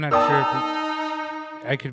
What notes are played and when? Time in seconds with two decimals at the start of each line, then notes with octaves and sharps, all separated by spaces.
0.11 D#4 A#4 D5 G5 A5 D#6 E6